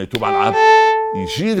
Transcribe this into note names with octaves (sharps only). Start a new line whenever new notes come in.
G4
A4